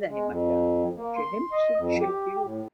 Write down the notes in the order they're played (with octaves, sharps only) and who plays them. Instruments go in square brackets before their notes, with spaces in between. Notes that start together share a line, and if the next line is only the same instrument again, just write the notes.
[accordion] G#3
F2
A#3
C6
D#5
F2
G4
A2